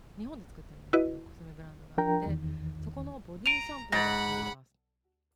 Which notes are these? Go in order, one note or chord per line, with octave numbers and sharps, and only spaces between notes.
E4 F#4 B4 D#5
F3 D4 A#4 G5 A#5
E2 D#3
A#5 D7 D#7 F7
G#2 F#5 B5 A6 A#6